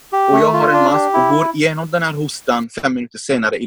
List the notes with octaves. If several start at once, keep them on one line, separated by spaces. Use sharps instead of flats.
G4
A3
F4
D4
G4
E4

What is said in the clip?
Och jag har en mask och går igenom den här hostan fem minuter senare i